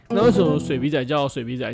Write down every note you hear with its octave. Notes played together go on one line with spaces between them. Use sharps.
A#3
F2 C3 E3 B3
B3
C4